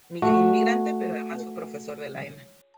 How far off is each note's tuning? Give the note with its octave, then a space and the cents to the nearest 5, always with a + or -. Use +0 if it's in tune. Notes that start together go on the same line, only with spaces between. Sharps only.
A3 -5 F#4 -10